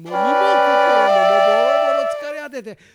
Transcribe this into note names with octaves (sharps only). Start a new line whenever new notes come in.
C#4 B4 D5 G5
E5